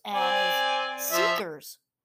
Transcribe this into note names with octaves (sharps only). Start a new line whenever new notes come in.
C4 D5 G#5
F3 E5